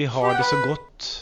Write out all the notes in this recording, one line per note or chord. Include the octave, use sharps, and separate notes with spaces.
G4
G5
F#5
B4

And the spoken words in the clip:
vi har det så godt,